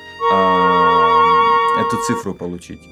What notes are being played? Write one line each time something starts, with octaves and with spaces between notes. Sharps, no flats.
A#4 A#5 C#6